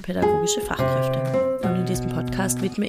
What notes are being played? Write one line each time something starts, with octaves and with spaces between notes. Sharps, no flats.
G#4
C3
C4
B2